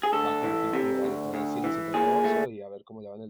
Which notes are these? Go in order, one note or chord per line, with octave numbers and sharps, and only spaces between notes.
G#4
D2 A4
E3
C3
D2
D2
E3
A#2 G#4
A3